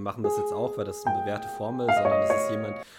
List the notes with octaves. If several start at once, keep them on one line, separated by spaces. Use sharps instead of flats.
G#4
G5
F5
D#5
C#5
D#5
C#5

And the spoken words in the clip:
machen das jetzt auch, weil das ist eine bewährte Formel, sondern das ist jemand,